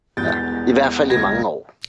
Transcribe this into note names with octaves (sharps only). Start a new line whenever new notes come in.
E1 E2 B2 G3 G6 A6
C#2 B2 F#3 G#6 A#6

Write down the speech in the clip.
Ja, i hvert fald i mange år.